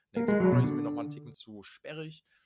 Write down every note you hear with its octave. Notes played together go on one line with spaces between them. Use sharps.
A#3
G#3
F#3
B2
D3